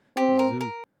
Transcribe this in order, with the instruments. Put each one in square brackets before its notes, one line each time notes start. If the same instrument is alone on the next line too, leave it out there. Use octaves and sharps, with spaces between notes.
[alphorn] C4 [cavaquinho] G4
[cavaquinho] A#4
A#4